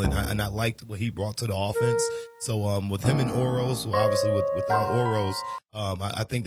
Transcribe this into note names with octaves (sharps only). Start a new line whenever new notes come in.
C#2
A#4
A1 A#2 D#3
C5 C#5 D#5 C6 A#6
A#4 C5 F#5 G6
B5